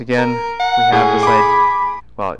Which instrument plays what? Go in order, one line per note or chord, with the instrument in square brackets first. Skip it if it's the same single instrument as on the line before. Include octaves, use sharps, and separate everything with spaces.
[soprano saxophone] A#4
F#5
[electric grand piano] A2 G#5 [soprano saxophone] G#4
[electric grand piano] B5 D6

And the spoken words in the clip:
again, we have this idea. Well,